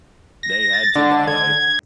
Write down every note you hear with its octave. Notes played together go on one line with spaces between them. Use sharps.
A#6
A6
D3
G#6